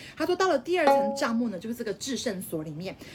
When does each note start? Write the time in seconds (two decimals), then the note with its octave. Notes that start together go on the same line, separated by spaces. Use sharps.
0.87 C#4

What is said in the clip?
他说到了第二层帐幕呢，就是这个至圣所里面